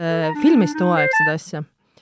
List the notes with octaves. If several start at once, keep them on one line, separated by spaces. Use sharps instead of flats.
A4
A#5
D4
D#4
C5
A5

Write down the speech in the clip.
filmis too aeg seda asja.